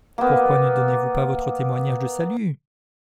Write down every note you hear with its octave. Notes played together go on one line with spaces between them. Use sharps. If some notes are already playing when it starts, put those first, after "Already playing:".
A#3 B3